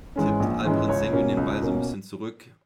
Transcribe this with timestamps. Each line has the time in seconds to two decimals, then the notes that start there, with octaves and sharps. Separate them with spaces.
0.16 G#2 E3 G#3 C#4
0.40 A#1
0.65 G#2 E3 G#3 C#4
0.88 C#2 C#5
1.13 B2 A#3 C#4
1.37 C#2
1.62 B2 A#3 C#4